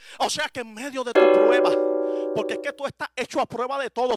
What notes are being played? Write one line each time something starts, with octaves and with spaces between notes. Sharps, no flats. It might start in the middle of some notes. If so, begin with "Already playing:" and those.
D#4 F#4 G4 B4 C#5 D5